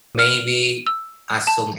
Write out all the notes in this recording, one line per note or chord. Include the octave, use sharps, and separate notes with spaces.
F6
E6
A5